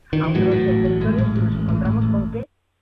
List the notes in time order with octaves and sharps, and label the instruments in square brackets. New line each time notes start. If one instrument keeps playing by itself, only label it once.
[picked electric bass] D#3
E3
A2 F#3
A2
A1
A1
A2 G#3
A2
A1
A1
A2
A2
A1